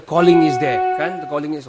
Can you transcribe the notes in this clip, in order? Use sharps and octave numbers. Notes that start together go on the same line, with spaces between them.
F#4
F#4